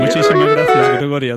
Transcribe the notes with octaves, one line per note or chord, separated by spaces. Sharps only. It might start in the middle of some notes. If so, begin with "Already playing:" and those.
Already playing: E4 E5
G#4
F#4
A4
B4
F#4 A4 F#5
G#4 F#5